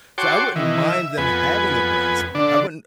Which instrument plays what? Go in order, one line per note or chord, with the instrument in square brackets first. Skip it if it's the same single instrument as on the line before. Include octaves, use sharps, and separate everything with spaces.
[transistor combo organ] F#4 C#5 G5 A5 C6 D6
D#3 E3
E5
F2 B3 B4 G#5
D3 D4